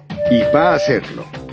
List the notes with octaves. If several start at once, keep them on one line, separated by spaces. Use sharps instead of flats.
D5